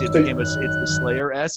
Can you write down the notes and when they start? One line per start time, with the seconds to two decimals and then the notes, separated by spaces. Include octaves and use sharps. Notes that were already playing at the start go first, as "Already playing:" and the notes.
Already playing: G#1 F#2 D#3 E6
0.38 G#1 F#2 D#3 F#6
0.88 G#1 F#2 D#3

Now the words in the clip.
It so- became a. It's the Slayer S.